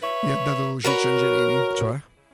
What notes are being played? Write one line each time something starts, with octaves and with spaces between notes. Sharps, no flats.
B4 C#5 E5
F#4 A#4 B4 C#5